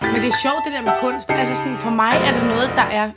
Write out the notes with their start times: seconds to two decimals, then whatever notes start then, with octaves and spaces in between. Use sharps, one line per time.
0.01 F1 A2 G4 A6 B6
0.31 A5 A6
0.86 G4 E5 F#5 A5 E6
1.29 C#3 D#4 G4 A5 C7 C#7
2.11 F1 A#1 B2 G#3 C5 A6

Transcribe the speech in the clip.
Men det er sjovt, det der med kunst. Altså sådan, for mig er det noget, der er...